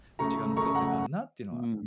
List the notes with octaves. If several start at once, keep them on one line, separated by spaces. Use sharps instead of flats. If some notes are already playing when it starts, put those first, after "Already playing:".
C#3 A3 A#5 C#6
C#3 A3 A#5 C#6
F#5 A#5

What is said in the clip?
内側の強さがあるなっていうのはうん。